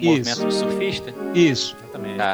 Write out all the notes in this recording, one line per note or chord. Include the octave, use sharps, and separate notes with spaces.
D#3 G3 A#3 D#4 G4
G#3 C#4 F#4
G3 B3 E4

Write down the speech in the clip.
Isso. movimento de surfista? Isso. Exatamente, Tá.